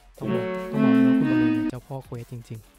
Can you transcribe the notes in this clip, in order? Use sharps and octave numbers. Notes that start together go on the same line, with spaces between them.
F#3 A3
A3 C4
B3 D#4